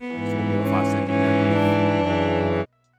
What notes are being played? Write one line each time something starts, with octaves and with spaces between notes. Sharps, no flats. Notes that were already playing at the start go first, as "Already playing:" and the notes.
Already playing: B3
G#2 E3
C#4
G#2 E3 C#4
D4
F#2 C#3 E3